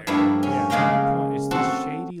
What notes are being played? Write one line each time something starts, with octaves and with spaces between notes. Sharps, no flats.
G2 F3 A3 A#3 E4
C#4
C#3 G#3 A#3 F5 G5 A#5
C4 F#4 A4 A5